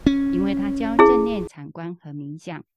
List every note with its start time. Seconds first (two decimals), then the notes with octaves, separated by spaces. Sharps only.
0.06 C#4
0.99 E4 G#4